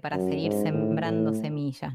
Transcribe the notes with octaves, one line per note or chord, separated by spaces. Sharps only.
F#2
G#2
A2
A2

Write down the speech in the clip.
para seguir sembrando semillas,